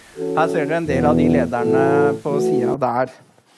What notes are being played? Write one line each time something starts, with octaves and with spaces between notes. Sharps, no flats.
E3 C#4 F#4 A4
E2 B2 B3
A2 E3 A3 F#4 A4
E3 A3 F#4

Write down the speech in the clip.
Her ser dere en del av de lederne på sida der.